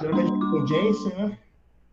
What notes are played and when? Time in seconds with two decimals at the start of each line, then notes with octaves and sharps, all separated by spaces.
0.12 G3 A#3 D4 C6
0.41 D6
0.71 C6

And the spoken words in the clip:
Geralmente com Jensen, né?